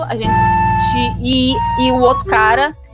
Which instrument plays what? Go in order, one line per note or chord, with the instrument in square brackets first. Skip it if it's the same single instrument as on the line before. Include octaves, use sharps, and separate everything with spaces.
[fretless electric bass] A#1 G2 F3 [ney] A5
[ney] A#5
C#6
G4